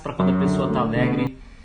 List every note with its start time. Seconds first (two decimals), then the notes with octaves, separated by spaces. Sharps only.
0.19 F#2 F#3
0.44 D3
0.70 A3
0.95 B2 D3